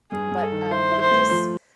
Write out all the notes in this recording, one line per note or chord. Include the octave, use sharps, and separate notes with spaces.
G2 G#4
G2
A4
D#3
E4 C5
E4
C5
A3
F3